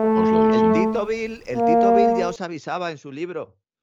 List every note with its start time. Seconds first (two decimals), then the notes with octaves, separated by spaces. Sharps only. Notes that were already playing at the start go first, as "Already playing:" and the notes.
Already playing: A3
1.56 A#3